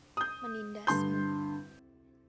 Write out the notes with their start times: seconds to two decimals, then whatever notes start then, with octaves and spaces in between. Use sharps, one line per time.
0.17 D#6 G6
0.87 G2 D3 C6 G6